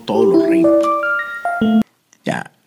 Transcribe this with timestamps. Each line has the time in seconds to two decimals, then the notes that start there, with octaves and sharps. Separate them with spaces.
0.15 G4
0.34 E4
0.64 D5
0.84 D6
1.03 F6
1.19 A#6
1.45 F5
1.62 A3